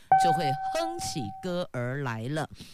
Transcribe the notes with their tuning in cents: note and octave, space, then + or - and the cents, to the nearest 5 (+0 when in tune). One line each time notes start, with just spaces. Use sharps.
G5 -40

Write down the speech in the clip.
就会哼起歌儿来了。